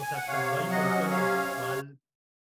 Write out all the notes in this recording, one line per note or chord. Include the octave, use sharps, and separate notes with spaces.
G#5
F#5
C3 C#5 F5
F#3
D#5 F#5
C#4
C3 C#5 F5
C3